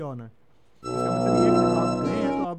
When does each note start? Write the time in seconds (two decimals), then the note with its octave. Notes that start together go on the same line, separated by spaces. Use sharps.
0.83 B1 E6
1.32 D#4 F4
2.04 C#4 A#4